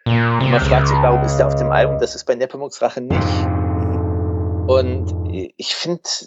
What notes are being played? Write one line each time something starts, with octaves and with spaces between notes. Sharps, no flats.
A#2
C3
C#2
F2 G#2 C3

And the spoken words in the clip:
Mhm. Und man fragt sich, warum ist der auf dem Album? Das ist bei Nepomuk's Rache nicht. Mhm. Und ich finde,